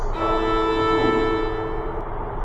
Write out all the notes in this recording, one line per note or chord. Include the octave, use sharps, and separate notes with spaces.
E4 A4